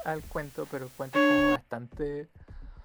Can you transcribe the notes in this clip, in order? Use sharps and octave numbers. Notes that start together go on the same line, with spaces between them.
D4 C#5